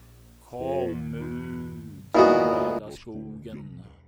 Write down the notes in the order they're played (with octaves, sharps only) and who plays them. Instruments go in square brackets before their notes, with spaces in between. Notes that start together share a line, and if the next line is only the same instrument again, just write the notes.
[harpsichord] A#2 G#3 B3 [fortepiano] E4 F#4